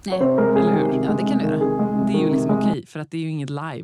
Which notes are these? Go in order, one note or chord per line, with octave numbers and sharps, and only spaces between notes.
C#5
C3 C5
G#3 A#4
C3 G#4
D#3 G4
C3
G#3
C3
D#3
C3 G#4
G#3
C3
D#3
C3
G#3